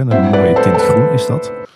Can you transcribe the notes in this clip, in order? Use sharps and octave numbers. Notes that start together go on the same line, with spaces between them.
A2 F#3 C4 E4 C5 E5
B4 D5
A4 C5
A4
B4